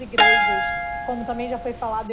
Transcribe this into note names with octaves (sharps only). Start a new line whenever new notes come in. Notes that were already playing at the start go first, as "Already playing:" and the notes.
F5 G#5